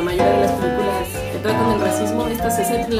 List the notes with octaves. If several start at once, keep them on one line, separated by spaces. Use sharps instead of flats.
G2 A#3 C4 A4 B4 G#5
E3 B3
D2
F#2 B2 A3 E4
D#4 F#4 C5 D#5
F3 A#3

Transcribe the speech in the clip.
mayoría de las películas que tratan del racismo, esta se centra en